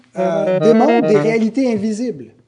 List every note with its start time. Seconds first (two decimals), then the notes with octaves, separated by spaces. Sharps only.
0.17 F#3
0.32 G3
0.46 F#3
0.60 D#3
0.73 A3
0.87 A#3
1.02 D#3
1.13 D3
1.24 D#3